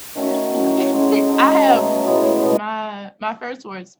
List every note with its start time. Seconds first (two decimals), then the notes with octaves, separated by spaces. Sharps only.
0.15 D#3 A3 C#4 F#4
0.53 A2 F#3 A3 C#4
0.91 G#3 C#4 F#4
1.29 G#3 D#4 A4
1.67 B2 F#3 A3 C#4
2.05 A2 G#3 B3 F#4
2.42 B2